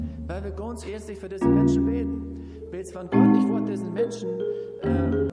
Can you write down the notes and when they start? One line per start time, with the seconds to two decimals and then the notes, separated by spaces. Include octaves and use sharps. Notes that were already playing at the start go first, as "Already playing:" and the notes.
Already playing: D#2 D#3 A#3
1.41 D#2 C#3 G3 A#3 C#4 F4
3.12 A#2 G#3 C4 D#4 G4
3.98 A#4
4.40 G#4
4.83 F2 D#3 A#3 C#4 G4
5.12 G#4